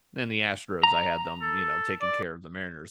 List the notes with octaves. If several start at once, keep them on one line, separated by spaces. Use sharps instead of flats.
A#5
A4
D5